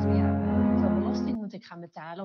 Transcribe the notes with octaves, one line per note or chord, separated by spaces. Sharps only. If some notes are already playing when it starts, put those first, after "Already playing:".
Already playing: F#2 C#3 G#3
F2 F3 G#3 B3